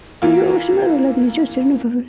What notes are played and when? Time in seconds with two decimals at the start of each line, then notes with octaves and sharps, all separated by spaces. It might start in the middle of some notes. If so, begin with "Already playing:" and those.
0.22 E3 A#3 F4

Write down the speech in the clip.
că eu o să mă rog la Dumnezeu să nu vă